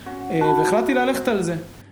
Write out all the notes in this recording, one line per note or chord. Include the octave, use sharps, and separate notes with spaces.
C#4 F#4 F#5
F#4 A5 B5 F#6